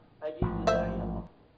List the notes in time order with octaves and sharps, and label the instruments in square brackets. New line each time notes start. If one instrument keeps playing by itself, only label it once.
[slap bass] A1 G#2 F3
[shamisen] C5 E5